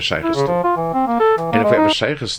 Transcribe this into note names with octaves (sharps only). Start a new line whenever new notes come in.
E4
C#3
F3
F4
E3
C4
A#3
A4
E3
A#3
G#3
D#4